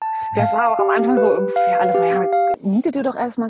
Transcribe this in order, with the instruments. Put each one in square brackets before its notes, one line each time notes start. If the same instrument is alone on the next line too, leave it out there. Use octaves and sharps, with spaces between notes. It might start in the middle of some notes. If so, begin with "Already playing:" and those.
[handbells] A5
F5
G4
B4
F5
G4
F5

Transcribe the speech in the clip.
Das war auch am Anfang so, ja, alles so, ja, jetzt miete dir doch erstmal